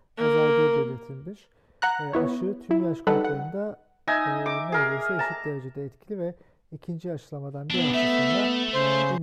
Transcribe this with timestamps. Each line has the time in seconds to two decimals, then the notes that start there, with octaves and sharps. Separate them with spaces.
0.18 A#3
1.82 F#5 A#5 F#6
2.13 B3 E4 C#5
2.71 E4
3.07 G3 D#4 A4 B4 F#5
3.24 F#5
4.07 D#4 D#5 E5 G#5
4.46 D6
4.72 G#4 A#4
5.19 A5 A#5
7.70 B3 D4 E4
7.94 A3 E5
8.73 C#3 C5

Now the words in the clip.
azaldığı belirtilmiş. E, aşı tüm yaş gruplarında e, neredeyse eşit derecede etkili ve ikinci aşılamadan bir hafta sonra en